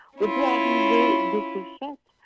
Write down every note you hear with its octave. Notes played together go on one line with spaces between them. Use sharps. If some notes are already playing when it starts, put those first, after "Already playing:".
C#4 E4 F4